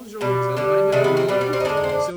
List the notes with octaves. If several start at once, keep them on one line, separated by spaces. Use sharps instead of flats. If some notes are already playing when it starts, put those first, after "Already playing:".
B2 G3
D3 G3
C3 D#3 G#3 D4
B3
C4
B2 G3 C4
B3
C4
D#4
D3 G#3 D4
D#4
C4
D4